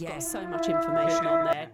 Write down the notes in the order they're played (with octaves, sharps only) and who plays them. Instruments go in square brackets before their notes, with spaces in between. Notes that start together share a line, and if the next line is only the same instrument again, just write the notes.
[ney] E4
F4
E4